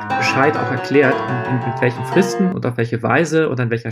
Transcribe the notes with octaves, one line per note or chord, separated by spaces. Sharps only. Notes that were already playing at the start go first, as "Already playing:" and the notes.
Already playing: G#2
A2 C4
A2
C4
A2
B3
F#3
F#3
F#3
A#3
A2 A3
F#3
F2
C3
F2
C3
F3 A#3
F3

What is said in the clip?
Bescheid auch erklärt, in, in, mit welchen Fristen und auf welche Weise und an welcher